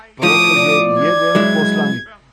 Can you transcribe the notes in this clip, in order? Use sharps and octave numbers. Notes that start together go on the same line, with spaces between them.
A2 F3 D6 D#6
D5
G#6
F#3 G#3 E4